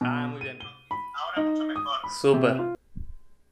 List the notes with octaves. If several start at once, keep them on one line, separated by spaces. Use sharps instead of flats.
B2
D#7
G7
B5
D#4
D#6
B5
C3
F4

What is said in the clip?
Ah, muy bien. Ahora mucho mejor. Súper.